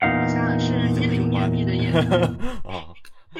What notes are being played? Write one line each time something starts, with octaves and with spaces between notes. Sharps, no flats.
E2 A#2 D#4 F5 F#5